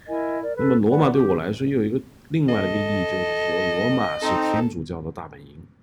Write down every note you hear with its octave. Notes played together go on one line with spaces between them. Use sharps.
E4 A#4 D#5 G#5
A#4 D5
A4 B4
B4 D5 F#5
G4
A4 D#5
C4 D#4 A4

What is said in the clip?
那么罗马对我来说又有一个另外的一个意义，就是说罗马是天主教的大本营。